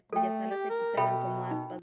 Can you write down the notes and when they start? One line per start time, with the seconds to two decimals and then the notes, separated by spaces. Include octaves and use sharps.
0.13 A3 A4 G5
0.51 G4
0.70 A#4
0.97 B2 A4 E5 G5 B5
1.51 D#4